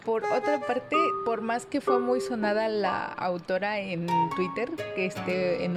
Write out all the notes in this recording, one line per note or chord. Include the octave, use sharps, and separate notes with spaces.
G#4
G#4
D5
G4 D#6
G4 C5 D6
E4
D5 C6 D6
C#3 A#4 A#5
C#4 C#6
G#4 C#5 D#5
F#3 C#4 D4
D3 F#3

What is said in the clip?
Por otra parte, por más que fue muy sonada la autora en Twitter, que esté en